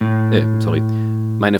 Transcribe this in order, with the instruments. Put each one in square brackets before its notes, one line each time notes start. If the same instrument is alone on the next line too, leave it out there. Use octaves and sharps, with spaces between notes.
[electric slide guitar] A2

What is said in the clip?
äh, sorry, meine